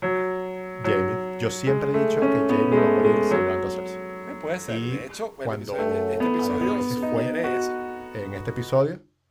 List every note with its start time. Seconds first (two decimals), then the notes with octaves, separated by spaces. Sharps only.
0.02 F#3
0.84 F#3
1.67 G#3
1.94 A3
2.22 C#4
2.49 B3
2.72 G#3
2.77 A3
3.05 G#3
3.31 F#3
5.79 A3
6.20 B3
6.61 B3
7.02 D#4
7.44 F#4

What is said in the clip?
Jamie. Yo siempre he dicho que Jamie va a morir salvando a Cersei. Eh, puede ser. Y de hecho, cuando episodio- este episodio sugiere eso. En este episodio,